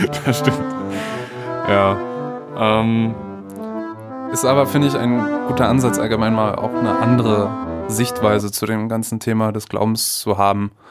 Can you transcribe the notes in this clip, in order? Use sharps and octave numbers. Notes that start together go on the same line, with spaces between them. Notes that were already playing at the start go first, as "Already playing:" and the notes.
D3
D3
C4
C4
G2
A3
B2
B2
E4
F4
B2
B3
D3
D3
B3
D2
D2
G3
G2
G2
A3
E4
A2
C4
E4
G2
C4
F4
B2
D4
B3
E2
G3
D4
D2
A3
B2
B2
E4
C4
G2
A3
C4
E2
G3
B3
F2